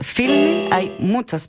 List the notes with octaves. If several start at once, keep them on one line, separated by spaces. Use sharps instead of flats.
C#2 F3 G4 G#4 C#5 E5